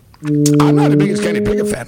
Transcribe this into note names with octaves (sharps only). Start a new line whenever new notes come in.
D3
G#3